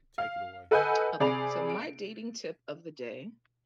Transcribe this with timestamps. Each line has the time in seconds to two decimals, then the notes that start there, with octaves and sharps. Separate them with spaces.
0.18 F5
0.71 A4 B4 D#5 F#5 G#5 G6
1.20 C3 G#4 D5 B5 F7
1.70 D7